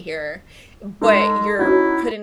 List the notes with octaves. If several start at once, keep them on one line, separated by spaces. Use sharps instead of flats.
G#3 D#4 A4
C#4 D#4 E4 F#4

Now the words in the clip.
here, but you're putting